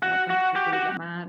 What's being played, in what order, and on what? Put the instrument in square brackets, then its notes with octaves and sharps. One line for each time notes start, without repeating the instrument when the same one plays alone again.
[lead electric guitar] F#4
F#4
G4
F#4